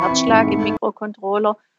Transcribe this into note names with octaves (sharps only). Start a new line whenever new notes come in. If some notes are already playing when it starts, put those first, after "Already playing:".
Already playing: E3 B5 C#6
C4
G#2
A3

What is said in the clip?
Herzschlag im Mikrocontroller.